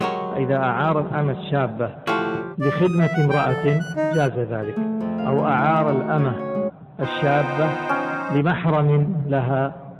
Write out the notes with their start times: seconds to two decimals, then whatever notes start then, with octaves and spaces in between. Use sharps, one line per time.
0.01 F#3 G#3 F#4 G4 A#4 C#5
2.07 A2 F3 F#4 G4 C#5
2.60 D5
2.84 D#6
2.99 E5
3.14 F#5
3.30 G5
3.48 A4
3.66 E5
3.80 F#6
3.96 D#4
4.13 F#6
4.62 G#4
4.76 A3
5.00 F2
5.18 F5
5.38 D3
5.58 E4
5.76 D#3
5.88 F#4
6.18 C#4
6.39 C#5
6.55 G#3
7.02 B3 D#4 F4 C5 G5
7.89 C#4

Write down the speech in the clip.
إذا أعار الأمة الشابة لخدمة امرأة جاز ذلك. أو أعار الأمة الشابة لمحرم لها